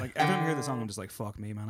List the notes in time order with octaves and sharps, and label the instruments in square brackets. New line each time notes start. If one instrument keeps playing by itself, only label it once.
[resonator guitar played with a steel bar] D3 F#5 G5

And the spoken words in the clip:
like every time I hear the song, I'm just like, fuck me, man.